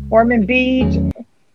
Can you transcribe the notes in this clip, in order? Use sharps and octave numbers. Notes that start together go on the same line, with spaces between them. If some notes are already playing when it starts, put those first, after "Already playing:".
Already playing: C#2 C#3 G#3
E2 D#3 F#3 A3 C#4 G#4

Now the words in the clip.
Ormond Beach.